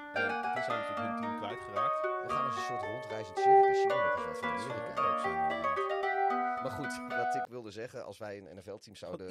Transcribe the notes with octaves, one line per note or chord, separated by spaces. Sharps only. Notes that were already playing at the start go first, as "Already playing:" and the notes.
Already playing: D4
A#3 F5 G5
F#5 G#5
A#3 F#5 G#5
E5 F#5
D4 D#5 F5
A#3
D#4
F#4
D#4 C#5 D#5
F#4
A#3 C#5 D#5
F#4
A4
A4
G4
G4
D4 B4 C#5
A#3
A#3 B4 C#5
D4
A#3 C#5 D#5
G4
E4 D5 E5
C#5 D#5
G4 C#5 D#5
D#5 F5
G4 E5 F#5
B3
B3
B3
B3 E5 F#5